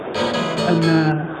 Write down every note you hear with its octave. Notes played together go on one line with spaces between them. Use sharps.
G#2 D3 F3 A#3 B3
C#3 E3 F#3 G#3
A1 D2 D5 D#5
A1 A4 G#5